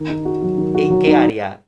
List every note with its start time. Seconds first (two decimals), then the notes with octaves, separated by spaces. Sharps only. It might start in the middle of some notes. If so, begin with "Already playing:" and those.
Already playing: D#3
0.10 D#4
0.25 F#4
0.42 F#3
0.58 D#3
0.75 F#4
0.90 F#3
1.07 D#4